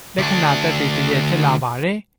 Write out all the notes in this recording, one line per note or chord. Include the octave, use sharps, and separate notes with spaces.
D2 D4